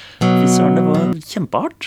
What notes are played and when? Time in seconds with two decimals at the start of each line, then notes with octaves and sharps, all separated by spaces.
0.21 B2 F#3
0.94 B2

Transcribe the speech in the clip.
Fy søren, det var kjempehardt.